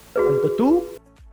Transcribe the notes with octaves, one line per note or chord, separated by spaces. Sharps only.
F#4 G#4 B4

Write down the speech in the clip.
tanto tú,